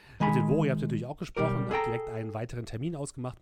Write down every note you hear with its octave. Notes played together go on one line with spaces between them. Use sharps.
D#3 G#3 G#5 B5
B1 G3 G4 A#4
G#4 A4 G5 A#5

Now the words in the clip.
mit den Vori habt ihr natürlich auch gesprochen und habt direkt einen weiteren Termin ausgemacht